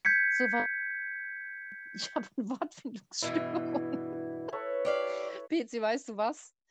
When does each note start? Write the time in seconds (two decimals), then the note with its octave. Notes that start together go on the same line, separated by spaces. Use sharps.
0.05 G6 G#6 B6 C#7
3.22 G2 B2 E3 E4
4.52 A4 B4 C#5
4.85 G4 D5 F5